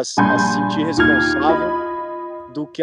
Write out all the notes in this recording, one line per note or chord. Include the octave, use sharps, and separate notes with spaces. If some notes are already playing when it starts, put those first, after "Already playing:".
A#1 G2 G#5 B5 C6 G6
D#2 D#4 F4 F6 G#6
F4 D#5 B5